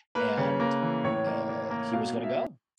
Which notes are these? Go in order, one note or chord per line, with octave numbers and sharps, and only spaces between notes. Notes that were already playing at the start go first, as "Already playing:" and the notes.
A#3 B4
C#3
A#3
E3
A2 C#5
A#3
A#3
A#3
B2 F5
B2
E5